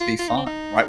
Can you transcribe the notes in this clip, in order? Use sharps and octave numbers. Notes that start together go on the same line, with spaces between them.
F4
F4
D#4
C4
D#4